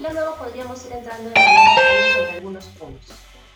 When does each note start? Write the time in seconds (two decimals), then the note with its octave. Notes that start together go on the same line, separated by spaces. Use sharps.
1.37 G5
1.47 G#5
1.57 A5
1.67 A#5
1.77 C5